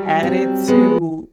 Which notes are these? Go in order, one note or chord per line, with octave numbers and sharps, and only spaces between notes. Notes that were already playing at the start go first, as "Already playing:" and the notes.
Already playing: F#3 G3
C4
G#3 B3